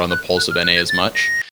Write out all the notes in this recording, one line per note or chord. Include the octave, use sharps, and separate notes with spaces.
F#6
F#6
F6
F#6
G#6
A6
A#6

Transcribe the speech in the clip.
on the pulse of NA as much,